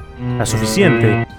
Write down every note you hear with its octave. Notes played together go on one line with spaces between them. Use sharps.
B2
A2
A#2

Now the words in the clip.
la suficiente